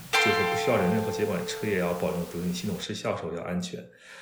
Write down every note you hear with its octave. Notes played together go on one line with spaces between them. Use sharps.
A4 F5 G5 C6